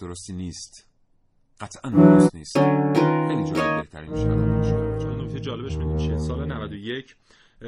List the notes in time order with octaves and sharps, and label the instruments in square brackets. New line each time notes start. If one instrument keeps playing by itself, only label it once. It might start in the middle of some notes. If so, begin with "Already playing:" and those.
[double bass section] E3 F#3 [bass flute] D4
[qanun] D3 F#3 C#4
D#3 F4 A#4 B4
A#3 A#4 C#5 D#5
[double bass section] A1 D#3
D#2